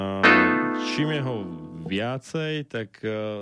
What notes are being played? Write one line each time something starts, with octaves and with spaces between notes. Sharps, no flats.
A3 B3 D#4 F4 A4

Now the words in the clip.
čím je ho viacej, tak